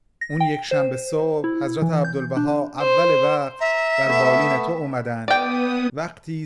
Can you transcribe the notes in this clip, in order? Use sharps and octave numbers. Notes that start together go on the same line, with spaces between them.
A#6
G5
C5
E4
E3
G6
D4
C5
E5 A#5
A3 B3
B3 D5 G5 D#6